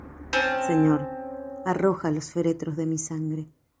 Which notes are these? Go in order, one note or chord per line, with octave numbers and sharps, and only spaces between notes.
C4 C#4 A5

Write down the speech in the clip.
Señor, arroja los féretros de mi sangre.